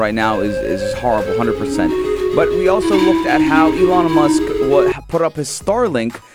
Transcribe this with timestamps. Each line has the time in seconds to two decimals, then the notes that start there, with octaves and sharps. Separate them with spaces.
0.21 C#5
0.32 C5
0.46 C5
0.62 C#5
0.79 C5
0.94 C#5
1.10 C5
1.25 A4
1.41 G#4
1.57 C#4
1.72 D#4
1.88 F#4
2.04 G#4
2.16 F#4
2.31 G#4
2.50 F#4
2.82 E4
2.91 D#4
2.98 E4
3.29 D#4
3.45 C#4
3.55 D#4
3.66 G#4
3.72 E4
3.76 F#4
3.91 E4
4.07 E4
4.23 D#4
4.39 G#4
4.47 A4
4.54 G#4
4.70 F#4